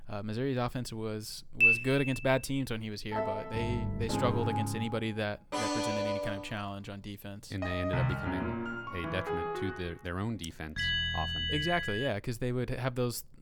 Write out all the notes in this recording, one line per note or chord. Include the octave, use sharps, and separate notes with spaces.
E7
A4 E5
G#1 D2 G2
G#2 C#3 E3 F3 G#3 G#5
B3 D4
D#5
C2
F6
F#2
A#2
F6
C#6
E3
G#4
F#4
E1 G#6 B6 F#7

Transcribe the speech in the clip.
Uh, Missouri's offense was was good against bad teams when he was here, but they they struggled against anybody that that presented any kind of challenge on defense. And they ended up becoming a detriment to their, their own defense often. Exactly, yeah, because they would have those